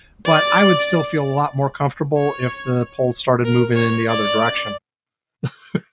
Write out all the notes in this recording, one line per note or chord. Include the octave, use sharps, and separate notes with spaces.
D5
C#5
A#4
C#5
D5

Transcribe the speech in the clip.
but I would still feel a lot more comfortable if the polls started moving in the other direction.